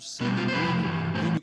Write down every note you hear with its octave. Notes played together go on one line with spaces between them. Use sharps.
B2 G3 B3
F4
C5
F2 C3 F3 B4
G2 E3 G3
A2 E3 G3 C5